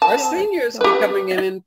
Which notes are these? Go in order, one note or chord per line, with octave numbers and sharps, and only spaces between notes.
A5
G4 B4